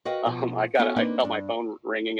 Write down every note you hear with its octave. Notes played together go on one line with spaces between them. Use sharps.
F#4 A#4 B4 D#5 F5 G5
B2 F3
B3 C#4 E4 F#4 A4 C#5
A#3 C4 D4 D#4 B4
G2 D4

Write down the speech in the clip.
um, I got, a, I felt my phone ringing.